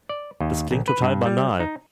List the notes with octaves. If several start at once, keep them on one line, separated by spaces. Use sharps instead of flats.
D5
D#2
A#1
B4
G2
G3
D#4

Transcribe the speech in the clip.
Das klingt total banal,